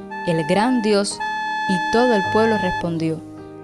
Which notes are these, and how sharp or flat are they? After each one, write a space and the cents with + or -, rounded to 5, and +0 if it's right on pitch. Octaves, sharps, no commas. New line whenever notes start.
A5 -15
A5 -30